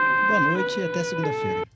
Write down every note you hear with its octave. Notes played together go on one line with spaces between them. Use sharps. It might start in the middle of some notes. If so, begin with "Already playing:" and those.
Already playing: C5
B4
A4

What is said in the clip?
Boa noite e até segunda-feira.